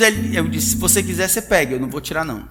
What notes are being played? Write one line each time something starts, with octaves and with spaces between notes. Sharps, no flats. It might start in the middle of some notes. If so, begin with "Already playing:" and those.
F#2 A3 B3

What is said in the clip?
Ele, eu disse: se você quiser, você pega, eu não vou tirar, não.